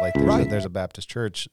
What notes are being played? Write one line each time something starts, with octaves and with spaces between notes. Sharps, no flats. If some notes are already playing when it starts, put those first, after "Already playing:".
Already playing: E5
C#2